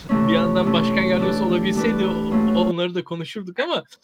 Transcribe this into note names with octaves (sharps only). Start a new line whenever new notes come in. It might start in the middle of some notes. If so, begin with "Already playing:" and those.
C3 E3 A3 C#4
C3 E3 A3 C#4
E3 A3 D4 G4 B4
E3 A3 D4 G4 B4
F#3 A3 C#4 F4